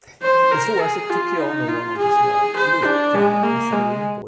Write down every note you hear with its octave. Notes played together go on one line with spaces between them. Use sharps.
C5
A#4
G#4
F4
D#4
F4
G#4
C5
D4
G#3
A#3
G#3